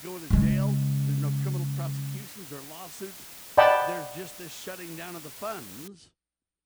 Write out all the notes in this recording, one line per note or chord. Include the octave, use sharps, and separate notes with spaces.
C#3 G#3
D5 D#5 F#5 G5 A5 B5